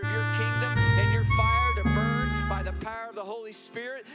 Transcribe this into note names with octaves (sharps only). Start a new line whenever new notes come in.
A2 D4
A#2
B1 G#2 A#4
D2 C#6
D3 G#3 A#3 G#4
C#2